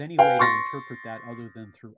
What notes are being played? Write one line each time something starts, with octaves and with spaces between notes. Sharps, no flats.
B4 F5 G5 G#5
C6 C#6 A6 A#6